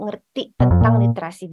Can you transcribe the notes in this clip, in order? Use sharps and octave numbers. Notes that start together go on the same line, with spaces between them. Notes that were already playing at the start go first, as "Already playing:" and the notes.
B2
F2
A#2